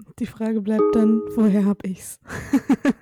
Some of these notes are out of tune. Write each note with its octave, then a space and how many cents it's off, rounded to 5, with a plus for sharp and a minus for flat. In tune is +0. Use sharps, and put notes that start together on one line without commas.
D#4 +0 G#4 +0 D#6 +0